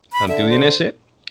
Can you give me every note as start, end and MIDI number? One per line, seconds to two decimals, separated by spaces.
0.13 0.27 83
0.28 0.74 50
0.28 0.48 76
0.50 0.79 72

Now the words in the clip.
ante Udinese